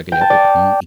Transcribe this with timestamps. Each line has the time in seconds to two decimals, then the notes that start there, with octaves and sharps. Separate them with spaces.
0.12 G5
0.21 A5
0.30 D5